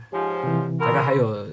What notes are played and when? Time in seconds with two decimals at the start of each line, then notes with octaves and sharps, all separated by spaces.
0.12 G#2 F3 G4 C#5 G#5
0.44 C3 E3
0.80 F#4 G#4 A#4 B5 C6 E6